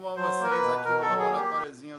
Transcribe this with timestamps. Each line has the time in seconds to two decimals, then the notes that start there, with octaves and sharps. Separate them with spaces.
0.17 F#3 C5
0.40 A#3 A#4
0.50 B4
0.62 B2
0.85 B2 A#4
1.02 A4
1.08 F#3
1.19 G#4
1.30 A#3
1.36 G4